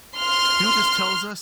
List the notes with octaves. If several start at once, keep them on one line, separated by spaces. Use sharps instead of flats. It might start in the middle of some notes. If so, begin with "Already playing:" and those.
C6 F6